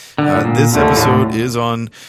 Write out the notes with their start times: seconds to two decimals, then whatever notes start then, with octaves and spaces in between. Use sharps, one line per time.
0.18 D3
0.36 A2
0.45 A#2
0.71 D#2 D3 A3
0.97 A2